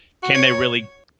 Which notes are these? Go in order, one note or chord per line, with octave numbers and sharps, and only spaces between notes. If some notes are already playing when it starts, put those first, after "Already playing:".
F#4
C#5
C#5